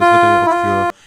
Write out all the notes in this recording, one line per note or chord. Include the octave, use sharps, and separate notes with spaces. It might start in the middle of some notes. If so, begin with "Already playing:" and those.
Already playing: F4
E4
F4